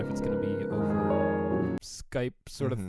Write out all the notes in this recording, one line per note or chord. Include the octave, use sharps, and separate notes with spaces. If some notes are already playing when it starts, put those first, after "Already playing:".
Already playing: C#3 F3 G#3 B3 D#4 A#4
A#4
B4
A#4
F2 D#3 G#3 G#4
A#4
G#4
A#4
C#5
A#2 F#3 A#3 C#4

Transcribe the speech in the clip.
If it's going to be over Skype sort Mhm.